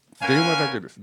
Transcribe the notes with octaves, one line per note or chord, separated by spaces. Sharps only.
B3 C#4 A#4 F5 G#5